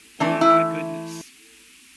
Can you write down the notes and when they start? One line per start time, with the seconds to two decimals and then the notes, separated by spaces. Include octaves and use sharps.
0.20 E3 A3 C4 D4
0.41 E4